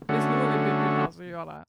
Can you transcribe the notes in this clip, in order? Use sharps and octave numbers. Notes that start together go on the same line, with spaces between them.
D3 A3 C#4 F#4